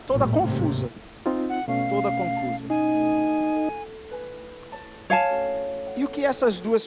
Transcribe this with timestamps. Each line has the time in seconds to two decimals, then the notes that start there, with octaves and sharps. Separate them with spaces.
0.10 A1 E2 G2 A#2 G3 A3
0.43 D#2 G#2 C3
1.26 C4 D#4 F4
1.49 F#5
1.68 B2 A3 C#4 F5
2.70 D#4 G#5
5.10 C#5 F5 G#5 A5